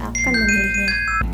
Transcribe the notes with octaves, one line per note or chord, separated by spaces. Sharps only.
C7
G6
D#7
D#7
G#6
E6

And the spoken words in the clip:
akan memilihnya.